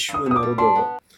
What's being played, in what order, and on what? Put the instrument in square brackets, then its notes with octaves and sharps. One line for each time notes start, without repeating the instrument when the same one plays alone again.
[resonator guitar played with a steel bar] G2
[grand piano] D#6
[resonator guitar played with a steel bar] G2 [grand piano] D#6
[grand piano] D6
[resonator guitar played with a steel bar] G3
[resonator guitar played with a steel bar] D4 [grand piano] C6
[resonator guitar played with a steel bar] B3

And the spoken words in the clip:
siły narodowe.